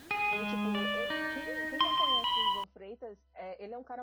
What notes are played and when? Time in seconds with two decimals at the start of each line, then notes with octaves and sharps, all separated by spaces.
0.11 G#4
0.33 G#3
0.75 D5
1.10 D#4
1.81 C6
1.98 C6
2.24 B5